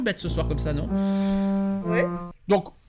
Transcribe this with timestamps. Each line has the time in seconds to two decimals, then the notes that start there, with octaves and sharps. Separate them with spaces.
0.21 A#1
0.88 G3
1.84 F3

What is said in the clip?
bête ce soir comme ça, non? Ouais. Donc,